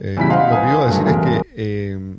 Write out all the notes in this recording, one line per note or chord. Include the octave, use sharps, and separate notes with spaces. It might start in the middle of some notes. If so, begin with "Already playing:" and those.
E2 C#3 G3 E4 B6
C5 D#5 F5 F#5 C6
B4 C5 G#5 D#6
G2 A#2 F#3 A3
A1 E2 G#3 A#4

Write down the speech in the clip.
Eh, lo que iba a decir es que, eh,